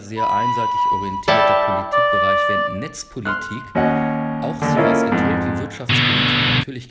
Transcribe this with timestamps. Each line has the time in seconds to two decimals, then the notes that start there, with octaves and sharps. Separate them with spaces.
0.17 B5
1.28 G3 E4 A4 D5
1.92 D5
3.25 C6 F6 F#6
3.75 D#2 C#4 F#4 D#5 F#5
4.62 D#2 D3
4.76 A#3 C#4 E4 F4 A4 D#5
5.12 F2 G#2 F#5
5.90 B2 D3